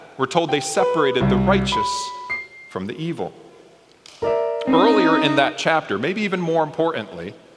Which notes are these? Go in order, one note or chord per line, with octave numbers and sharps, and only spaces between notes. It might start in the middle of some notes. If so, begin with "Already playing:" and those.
G5
B4
C2
B5
C7
A#4 D5 E5
C4 C#4 D#4